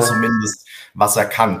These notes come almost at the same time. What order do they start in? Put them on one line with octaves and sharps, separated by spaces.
C#6 G#6 E6 A6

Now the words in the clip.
zumindest, was er kann.